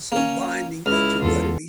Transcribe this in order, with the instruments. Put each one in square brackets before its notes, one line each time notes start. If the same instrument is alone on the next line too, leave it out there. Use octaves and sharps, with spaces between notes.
[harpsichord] A#3 C#4
[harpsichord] C#2 [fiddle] E4 F6
[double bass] E2 [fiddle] F4 A4